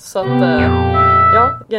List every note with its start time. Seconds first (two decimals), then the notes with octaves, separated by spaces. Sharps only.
0.22 C3 B3 G4
0.58 F2 A#2
0.95 E5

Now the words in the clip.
Så att, eh, ja,